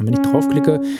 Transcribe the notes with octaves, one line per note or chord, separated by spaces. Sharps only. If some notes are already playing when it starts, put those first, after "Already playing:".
C#4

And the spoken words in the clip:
Und wenn ich draufklicke,